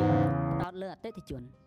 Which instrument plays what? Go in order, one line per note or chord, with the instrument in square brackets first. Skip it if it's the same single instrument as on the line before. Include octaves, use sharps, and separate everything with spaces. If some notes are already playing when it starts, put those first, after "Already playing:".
Already playing: [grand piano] E2 [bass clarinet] G#2
[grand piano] C#3